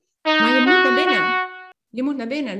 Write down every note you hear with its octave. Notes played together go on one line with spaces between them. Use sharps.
D#4
F#4
F#4